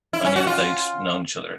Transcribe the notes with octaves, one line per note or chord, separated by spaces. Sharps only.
E4
C#4
F#4
F4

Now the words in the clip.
I knew that they'd known each other.